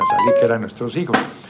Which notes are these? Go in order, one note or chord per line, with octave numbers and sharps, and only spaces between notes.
C6
G#5
B5
C#5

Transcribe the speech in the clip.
a salir que eran nuestros hijos.